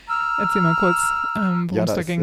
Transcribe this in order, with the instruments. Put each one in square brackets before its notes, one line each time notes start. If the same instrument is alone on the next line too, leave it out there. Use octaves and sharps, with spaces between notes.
[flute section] A#5 E6 F6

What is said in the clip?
erzähl mal kurz, ähm, worum ja, es da da ist, ging.